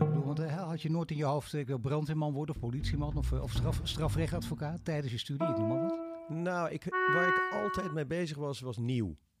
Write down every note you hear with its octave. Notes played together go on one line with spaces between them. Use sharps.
D#3
F4
F#1
B1
B1
G#2
A#1
E2
G1
F4
A#1
E4
F#4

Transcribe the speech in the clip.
Ik bedoel, want had je nooit in je hoofd, ik wil brandweerman worden of politieman of, of straf, strafrechtadvocaat tijdens je studie, ik noem maar wat? Nou, ik, waar ik altijd mee bezig was, was nieuw.